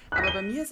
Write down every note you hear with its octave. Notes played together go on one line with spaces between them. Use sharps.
F#6 A#6 B6 D#7 G7